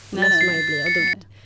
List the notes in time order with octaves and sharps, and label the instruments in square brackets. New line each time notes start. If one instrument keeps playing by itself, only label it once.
[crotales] A6
C7
C#7